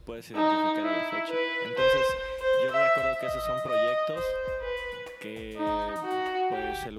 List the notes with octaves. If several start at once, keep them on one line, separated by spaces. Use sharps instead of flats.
D#4
E4
B4
C5
C5
E5
D#5
D#5
C5
B4
D#4
F#4
G4